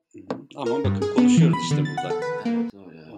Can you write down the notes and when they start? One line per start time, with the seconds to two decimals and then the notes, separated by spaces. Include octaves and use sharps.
0.66 A#4
0.84 G2
1.02 G#4
1.18 B3
1.37 E3
1.53 B5
1.71 D3
1.85 A6
1.97 F#5
2.10 A4
2.22 B4
2.45 A#3